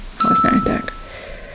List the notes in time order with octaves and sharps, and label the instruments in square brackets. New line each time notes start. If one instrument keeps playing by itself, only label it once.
[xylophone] E6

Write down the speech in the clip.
használták.